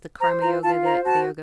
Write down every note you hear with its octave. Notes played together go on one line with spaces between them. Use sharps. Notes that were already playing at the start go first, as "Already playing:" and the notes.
C5 A#5
F4 A#5
F4 A5
C5 A#5
F#4 A5